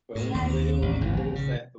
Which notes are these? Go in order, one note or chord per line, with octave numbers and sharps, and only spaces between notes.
A2
D#2
A1
G1
A#1
C#3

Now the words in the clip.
Foi um aí... veio, não veio certo